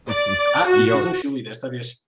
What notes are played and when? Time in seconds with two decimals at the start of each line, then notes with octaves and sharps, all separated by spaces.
0.10 D5
0.67 F#4